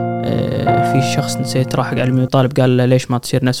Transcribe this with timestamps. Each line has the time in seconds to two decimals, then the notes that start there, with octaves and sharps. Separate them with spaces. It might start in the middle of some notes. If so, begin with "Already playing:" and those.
Already playing: A#2 F3 F5
0.67 A#2 F3 F5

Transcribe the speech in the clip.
آه، في شخص نسيت راح علي بن أبي طالب قال له ليش ما تصير نفس